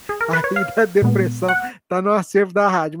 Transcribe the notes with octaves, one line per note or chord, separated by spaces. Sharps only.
G#4
A#4
B4
C#5
F5
A#2 G#3 B3
F#5